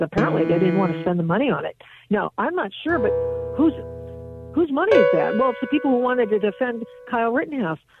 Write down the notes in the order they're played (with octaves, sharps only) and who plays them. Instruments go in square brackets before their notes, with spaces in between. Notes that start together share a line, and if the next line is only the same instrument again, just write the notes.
[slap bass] D#3 [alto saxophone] E3
[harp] E2 A#2
[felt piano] B4 C#5